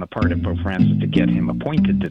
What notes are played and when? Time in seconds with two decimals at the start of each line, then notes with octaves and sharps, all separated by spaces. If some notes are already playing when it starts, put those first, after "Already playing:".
0.22 G1 F2 B3
0.79 A2 D#3 G#3 B3
1.15 A#1 F3 A#3 D4
1.77 E1 G3